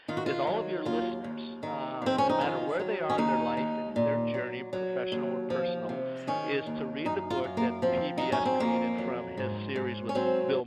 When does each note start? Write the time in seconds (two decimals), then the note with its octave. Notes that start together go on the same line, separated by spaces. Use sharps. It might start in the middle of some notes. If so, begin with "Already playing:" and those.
0.08 D#3 F4
0.17 F#4
0.26 F4
0.47 F#3
0.85 D#2 F4
1.24 D#2
1.63 D#3
2.02 F2 C4
2.18 C#4
2.29 D#4
2.41 D#3 F4
2.79 F#3
3.10 C#4
3.18 D#2 D#4
3.57 D#2
3.96 A#2
4.34 F#3
4.73 F#3
5.12 D#2
5.50 F3
5.89 C3
6.27 D#3 C#4
6.66 D#2
7.05 F#2 D#4
7.30 F4
7.44 F#2
7.57 A#3
7.82 F3 C4
8.18 F#2 D#4
8.32 C#4
8.45 C4
8.60 F2 A#3
8.98 F#3
9.37 G#2
9.76 G#2
10.09 C#4
10.15 F#3 C4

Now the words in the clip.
is all of your listeners, um, no matter where they are in their life and in their journey, professional or personal, is to read the book that PBS created from his series with Bill